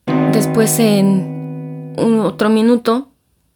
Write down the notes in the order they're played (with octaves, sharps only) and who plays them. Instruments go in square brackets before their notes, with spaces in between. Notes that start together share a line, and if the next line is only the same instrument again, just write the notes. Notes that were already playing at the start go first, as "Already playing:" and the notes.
[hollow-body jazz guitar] D#3 B3 C4 D#4 F#4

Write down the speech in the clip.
después en un otro minuto